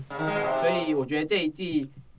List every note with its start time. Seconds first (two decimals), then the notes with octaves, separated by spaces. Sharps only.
0.10 C#3
0.19 D#3
0.27 G#3
0.36 B2
0.44 C3